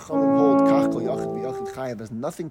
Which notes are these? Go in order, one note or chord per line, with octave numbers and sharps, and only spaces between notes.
A2 E3 C#4
G4